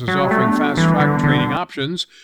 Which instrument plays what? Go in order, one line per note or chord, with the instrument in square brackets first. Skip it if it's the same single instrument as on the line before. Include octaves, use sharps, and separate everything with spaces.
[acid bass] F#3 [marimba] G3
[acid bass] G3
A3
[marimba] B3 D4
[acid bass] E3 [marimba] G3
[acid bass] D3
[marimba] B3 D4
[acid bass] D3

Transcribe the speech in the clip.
is offering fast track training options,